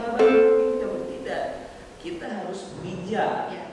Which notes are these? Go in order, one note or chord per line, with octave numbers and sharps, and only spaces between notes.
C4 A4